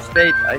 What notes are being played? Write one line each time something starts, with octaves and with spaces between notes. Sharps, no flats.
G6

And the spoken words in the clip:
stayed, I